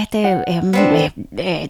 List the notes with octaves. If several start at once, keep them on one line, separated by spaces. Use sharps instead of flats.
F#5
B3 C4 D4
A4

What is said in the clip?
este em, eh,